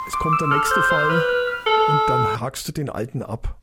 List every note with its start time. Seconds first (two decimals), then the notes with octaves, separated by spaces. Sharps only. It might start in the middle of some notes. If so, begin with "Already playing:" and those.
Already playing: C6
0.13 D6
0.33 E6
0.51 A4 F6
0.71 C5 G6
0.90 C5 F6
1.09 B4 F6
1.29 F6
1.47 F6
1.67 A4 F6